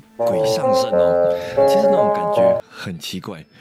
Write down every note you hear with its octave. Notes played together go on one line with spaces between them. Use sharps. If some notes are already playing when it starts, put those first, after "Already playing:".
A#2
A2
C4
F2
C#3
C#3
G#3
A#2